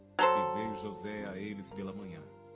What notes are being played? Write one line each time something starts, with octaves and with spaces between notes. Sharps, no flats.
F#3 A4 C5